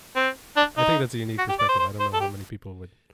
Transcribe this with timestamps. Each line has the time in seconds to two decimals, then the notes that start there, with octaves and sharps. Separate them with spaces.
0.16 C4
0.57 D4
0.78 D#4
1.38 F#4
1.49 G4
1.59 D5
1.69 C5
1.79 C5
2.00 C5
2.14 A4
2.21 G4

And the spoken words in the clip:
I think that's a unique perspective. I don't know how many people would.